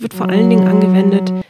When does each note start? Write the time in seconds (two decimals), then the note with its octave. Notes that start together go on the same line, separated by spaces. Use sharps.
0.15 F#3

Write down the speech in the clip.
wird vor allen Dingen angewendet